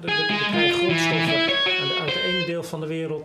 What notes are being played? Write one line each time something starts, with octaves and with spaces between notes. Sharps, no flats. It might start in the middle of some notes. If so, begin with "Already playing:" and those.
G#4
G#3
F4
F4
E3
E3
E4
C#5
F#4
C5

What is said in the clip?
We, we, krijgen grondstoffen de, uit het ene deel van de wereld.